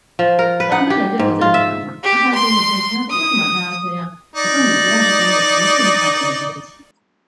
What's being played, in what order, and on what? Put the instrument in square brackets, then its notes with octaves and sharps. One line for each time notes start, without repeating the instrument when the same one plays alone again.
[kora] F3
A#4
B4
F#5
G4
G#2
F4
E5
[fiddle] G4
C6
D#6
[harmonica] D#4 D5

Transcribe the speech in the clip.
当然那个人就不正常嘛，那他就一直生气，他说为什么他要这样？我说你不要去跟一个不正常的人生气，